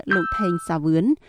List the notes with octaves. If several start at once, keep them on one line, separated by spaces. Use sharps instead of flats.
E6 G6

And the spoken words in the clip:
លោកថេងសាវឿន